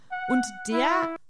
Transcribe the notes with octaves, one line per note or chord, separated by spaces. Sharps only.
F#5
E4